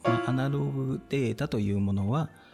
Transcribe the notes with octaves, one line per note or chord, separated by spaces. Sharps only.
E4 F4 C#5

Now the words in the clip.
まあ、アナログデータというものは、